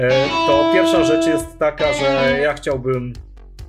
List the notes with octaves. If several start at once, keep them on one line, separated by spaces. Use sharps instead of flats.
C#4
F#4
E4
D4
C#4
B3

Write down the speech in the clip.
To pierwsza rzecz jest taka, że ja chciałbym